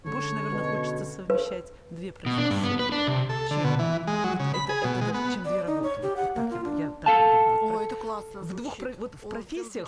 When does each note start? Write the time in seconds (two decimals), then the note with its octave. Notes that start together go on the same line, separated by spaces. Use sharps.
0.06 D3 G#3 C#4 C#5
0.52 B2
1.30 B4
2.26 B2
2.38 D4
2.51 G2
2.64 B3
2.79 B4
2.92 D4
3.07 C3
3.29 A4
3.51 D3
3.64 B2
3.79 E3
4.07 G#3
4.24 F#3
4.40 C#3
4.54 B5
4.69 G#4
4.84 B2
5.01 G#3
5.14 B3
5.45 D5
5.67 D#4
5.83 C#5
6.02 G4
6.16 F#5
6.35 A#3
6.51 F4
6.65 D4
7.06 A4 F5 A5